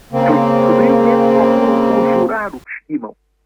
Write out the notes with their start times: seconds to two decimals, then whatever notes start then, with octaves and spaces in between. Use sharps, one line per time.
0.12 C#3 A#3 C4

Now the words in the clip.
Febrilmente procuram conjurar o que estimam,